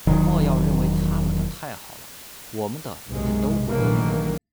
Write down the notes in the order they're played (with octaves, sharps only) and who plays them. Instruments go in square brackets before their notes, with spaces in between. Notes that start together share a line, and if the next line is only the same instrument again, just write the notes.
[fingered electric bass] E1 D#3 F#3
[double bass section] B1 F#2 C3 G#3
A#1 D#3 E3 F#3 A3 A#3